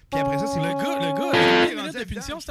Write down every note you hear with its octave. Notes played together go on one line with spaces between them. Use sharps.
C#4
F4 A4